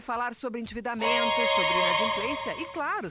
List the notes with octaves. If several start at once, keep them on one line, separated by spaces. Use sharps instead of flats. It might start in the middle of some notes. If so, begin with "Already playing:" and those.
C#5 D#5 A#5 C6 C#6